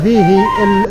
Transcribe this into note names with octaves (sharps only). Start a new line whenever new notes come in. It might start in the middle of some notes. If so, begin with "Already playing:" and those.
G5
A#5
C6
A#5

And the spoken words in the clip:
فيه ال